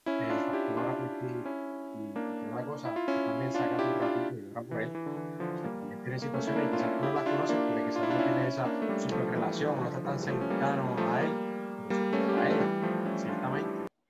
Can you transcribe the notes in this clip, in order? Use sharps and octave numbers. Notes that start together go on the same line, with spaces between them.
C#4 E4
E4
D4 F4
E4 G4
D4 F4
C#4 E4
A#3 D4
E4
F4
C#4 E4
D4 F4
E4 G4
D4 F4
E3
E3
D3
E3
D3 F3
G3 A#3
A#3
A3 C#4
E4
A#3 D4
F4
C#4 E4
E4 G4
E4
D4 F4
A#3 D4
F4
E4
D4 F4
C#4 E4
C#4 E4
A#3 D4
A3
G3 A#3
F3 A3
E3 G3
E3
E3
D3 F3
F3
E3 G3
F3 A3
C#4
G3 A#3
F3 A3
G3 A#3
G3 A#3
A3 C#4
G4
D4 F4
A3
E3 G3
F3 A3
A3 C#4
D4 F4
E4 G4